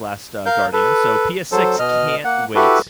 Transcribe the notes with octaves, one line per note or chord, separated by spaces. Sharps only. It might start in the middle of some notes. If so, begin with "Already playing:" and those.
A#4 F5 G6
A4 B4
F#3 A4 C5
B2 D#5 F6
A#3 F#5
E4 F#4 G4 A4 B4